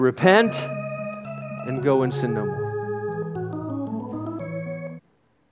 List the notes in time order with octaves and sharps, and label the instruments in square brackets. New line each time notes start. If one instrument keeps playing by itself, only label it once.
[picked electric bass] B3 [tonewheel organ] D#5
[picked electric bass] C#3
G#3
G#3
[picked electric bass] C#3 [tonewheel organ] E5
[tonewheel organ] D#5
[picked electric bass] G#3
[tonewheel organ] E5
[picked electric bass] C#3 [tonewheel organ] F#4
[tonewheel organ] F#4
[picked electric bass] C#3
[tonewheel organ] G#4
[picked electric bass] A2
A2
G#3
E3
[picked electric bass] A2 [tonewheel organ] F#4
[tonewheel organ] D#4
[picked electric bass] A2
[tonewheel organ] C#4
[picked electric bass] G#3 [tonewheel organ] A3
[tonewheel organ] B3
[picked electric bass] A2 [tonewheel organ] D#4
[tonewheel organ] E4
[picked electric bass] E3 [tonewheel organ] C#5
[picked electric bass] B3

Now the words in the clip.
repent and go and sin no more.